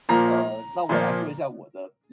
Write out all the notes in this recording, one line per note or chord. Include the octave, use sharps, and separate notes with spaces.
A#2 F3 A#3 A#5
A#2 F3 A#3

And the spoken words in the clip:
呃，那我来说一下我的，